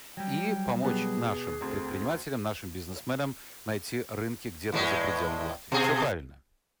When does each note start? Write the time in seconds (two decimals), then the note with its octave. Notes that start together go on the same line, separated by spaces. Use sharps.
0.17 F#3 G3 G5
0.82 B2 B3 G4 G#4
1.61 D2 A3 C4
4.72 E2 A2 G#3
5.72 B2 G#4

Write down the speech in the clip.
и помочь нашим предпринимателям, нашим бизнесменам найти рынки где-то за пределами Латвии. Все правильно?